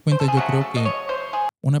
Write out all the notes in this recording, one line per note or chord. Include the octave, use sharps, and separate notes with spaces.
C5
A4
G#4
C#3 F#3 A3 F#4
A4
D#5
C#5
C5
G#4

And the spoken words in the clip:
cuentas yo creo que una